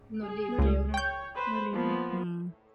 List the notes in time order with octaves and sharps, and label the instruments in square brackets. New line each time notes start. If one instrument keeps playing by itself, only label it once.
[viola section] G#4
[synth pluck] C#2
[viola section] C#5 [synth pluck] G5 G6
[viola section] B4 C5
F3 A#3 B3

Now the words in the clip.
No livro. No livro. No livro. Hum.